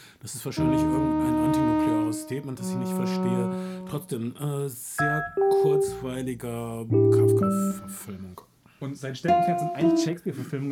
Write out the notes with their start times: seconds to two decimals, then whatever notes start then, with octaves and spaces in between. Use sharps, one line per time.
0.58 D#2 D#4
2.60 F#3
4.98 G1 F5 E6 G#6
5.37 G4 G5
5.88 A#1
6.90 A2 D4 E4 G4
7.41 G3 D5 E6
9.28 F4
9.81 D#4 E4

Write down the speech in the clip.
Das ist wahrscheinlich irgendein antinukleares Statement, das ich nicht verstehe. Trotzdem, äh, sehr kurzweiliger Kafka-Verfilmung. Und sein Steckenpferd sind eigentlich Shakespeare-Verfilmungen.